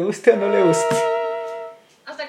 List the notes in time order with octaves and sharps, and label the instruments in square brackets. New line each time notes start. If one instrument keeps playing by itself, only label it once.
[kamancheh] A#4 E5